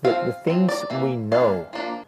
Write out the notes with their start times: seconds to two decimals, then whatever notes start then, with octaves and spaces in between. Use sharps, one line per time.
0.05 F3 C4 F5
0.47 F3 C4
0.69 D5
0.90 E3 A#3
1.32 E3 A#3 D4 F5
1.73 F3 A#3 D4